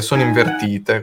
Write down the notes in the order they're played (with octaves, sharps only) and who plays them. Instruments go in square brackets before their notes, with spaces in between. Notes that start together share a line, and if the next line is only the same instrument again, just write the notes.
[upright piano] D#4 [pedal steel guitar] G#5
[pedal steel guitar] F#5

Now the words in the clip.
sono invertite.